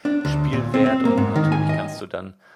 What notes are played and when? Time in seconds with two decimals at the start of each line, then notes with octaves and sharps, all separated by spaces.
0.05 D4
0.25 D2
0.53 A#2
0.74 C4
0.86 C4
1.05 A#3
1.18 G#2
1.36 D#3
1.52 G#5
1.69 D#5